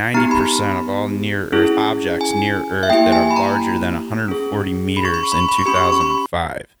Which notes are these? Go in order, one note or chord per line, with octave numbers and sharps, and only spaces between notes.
B3 D#4 G4 A#5
B5
C#4 E4 G#4
G#5
E5
A#3 E4 G4 G5
G#5
B5
A#5
C#4 G#4
B5
C#6
B5
C#6
B5
C#6
B5
C#6
C#4 G4 B5
C#6
B5
C#6
B5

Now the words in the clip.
90% of all near Earth objects near Earth that are larger than 140 meters in 2005,